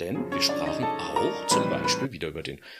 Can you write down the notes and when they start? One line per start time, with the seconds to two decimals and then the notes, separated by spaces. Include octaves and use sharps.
0.15 F#2 C#3 F3 G#4
0.32 C#4 C#5
0.49 D4 D5
0.66 D#4 D#5
0.82 A4 A5
1.16 A#4 A#5
1.51 A2 E3 G3 C4 D#4 B4 B5
1.84 B4 B5